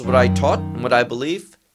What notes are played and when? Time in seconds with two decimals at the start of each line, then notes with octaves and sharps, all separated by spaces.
0.03 F#2 D#3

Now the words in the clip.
what I taught and what I believe,